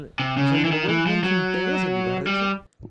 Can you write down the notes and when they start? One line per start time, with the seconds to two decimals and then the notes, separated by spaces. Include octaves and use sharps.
0.19 C3
0.37 C#3
0.54 D3
0.64 E3
0.72 D#3
0.89 E3
1.06 F3
1.23 F#3
2.27 G3